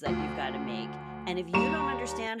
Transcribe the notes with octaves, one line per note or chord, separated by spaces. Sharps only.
D2 F3
D#2 G3 A#5 C#6 E7